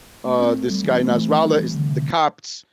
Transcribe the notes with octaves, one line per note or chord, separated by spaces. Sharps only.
A3
C4
A3
G3
E3
C4
A3
E3
E3
G3
E3
D3
C3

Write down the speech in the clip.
Uh, this guy Nasrallah is the Copts.